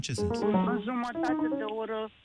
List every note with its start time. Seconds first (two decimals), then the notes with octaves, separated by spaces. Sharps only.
0.18 G#3
0.30 A#3
0.42 G#3
0.54 F#3
0.67 G#3
1.15 E4
1.27 D#4
1.39 D#4
1.51 C#4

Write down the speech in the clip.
ce sens? într-o jumătate de oră